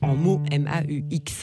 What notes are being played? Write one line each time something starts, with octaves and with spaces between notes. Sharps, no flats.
D3